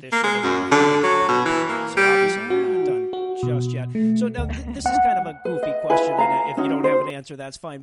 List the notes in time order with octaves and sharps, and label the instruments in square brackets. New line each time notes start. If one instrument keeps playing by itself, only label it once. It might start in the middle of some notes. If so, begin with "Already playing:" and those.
[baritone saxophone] A#3
G#3
F#2
D3
F#3
B2
E3
A#3
G3
[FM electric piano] F#4
F#4
B2
A3
D2
[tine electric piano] F#5
[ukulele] B4
D#5
E4 F4 B4 G#5
F5 A#5
C#4 D#4 F#4
C5